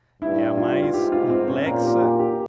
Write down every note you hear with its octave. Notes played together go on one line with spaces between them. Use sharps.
G2 E4
F4
F4
G#2 G4
F4
C4
C#4
A#2 A#4
G4
G4
G4